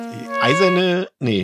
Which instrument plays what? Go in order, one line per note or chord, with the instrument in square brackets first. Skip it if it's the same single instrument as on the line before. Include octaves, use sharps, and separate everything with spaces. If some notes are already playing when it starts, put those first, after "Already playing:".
Already playing: [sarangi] A#3
[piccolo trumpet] C#5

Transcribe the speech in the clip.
eiserne, nee.